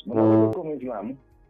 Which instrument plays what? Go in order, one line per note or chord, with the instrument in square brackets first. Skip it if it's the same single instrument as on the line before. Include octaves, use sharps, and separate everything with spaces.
[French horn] A2